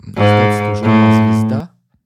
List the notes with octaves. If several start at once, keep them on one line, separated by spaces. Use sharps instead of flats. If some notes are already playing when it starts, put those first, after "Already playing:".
G#2
A2